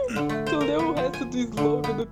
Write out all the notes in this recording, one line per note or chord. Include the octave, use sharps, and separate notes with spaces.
D3
A3
C5
A#4
B3
F3
G#5
D3
B3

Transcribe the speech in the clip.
Tu leu o resto do slogan do